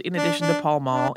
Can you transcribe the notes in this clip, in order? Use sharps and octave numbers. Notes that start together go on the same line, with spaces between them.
D4
D4
D4